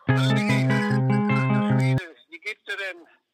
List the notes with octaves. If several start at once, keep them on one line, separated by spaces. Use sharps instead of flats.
C3 G#4
G#3 A4
C3 B4
G#3 B4
C3
G#3
C3 C5
G#3
C3